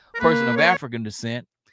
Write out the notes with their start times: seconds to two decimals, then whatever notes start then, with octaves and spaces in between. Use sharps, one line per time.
0.15 A#4
0.20 A#3 B4
0.56 C#5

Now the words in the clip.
person of African descent,